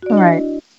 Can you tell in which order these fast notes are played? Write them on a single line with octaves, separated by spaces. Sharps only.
F#4 D5 D4 D#5 E4